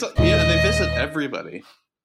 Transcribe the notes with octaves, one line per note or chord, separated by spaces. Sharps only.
D#2 A#2 G#3 D#5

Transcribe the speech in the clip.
to. Yeah, and they visit everybody.